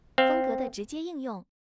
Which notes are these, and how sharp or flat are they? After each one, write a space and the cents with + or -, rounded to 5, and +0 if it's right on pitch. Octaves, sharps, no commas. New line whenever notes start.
C4 +0 F5 +0